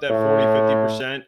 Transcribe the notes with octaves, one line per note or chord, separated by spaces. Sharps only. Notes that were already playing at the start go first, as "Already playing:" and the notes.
A2